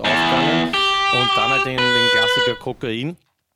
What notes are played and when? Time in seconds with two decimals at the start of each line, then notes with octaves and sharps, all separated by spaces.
0.05 E2
0.74 G4
1.78 B4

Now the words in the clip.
aufgegangen. Und dann halt den, den Klassiker Kokain.